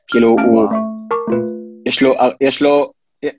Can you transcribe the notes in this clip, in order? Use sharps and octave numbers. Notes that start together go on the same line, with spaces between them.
F6
A3 C#4 F5 A5 F6 D7
A3 E5 C#6
A#4 A5 C#6 D6
A3 F4 B4
A6 B6 C7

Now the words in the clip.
כאילו, הוא... וואו. יש לו, יש לו,